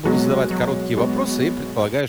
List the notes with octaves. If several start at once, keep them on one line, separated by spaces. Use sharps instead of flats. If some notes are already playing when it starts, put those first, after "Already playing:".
B2 F#3 G#3 B3 F#4
F#3
B2 G#3 B3 F#4